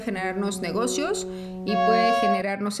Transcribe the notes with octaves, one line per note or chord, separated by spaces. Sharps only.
F#3
C#5 F5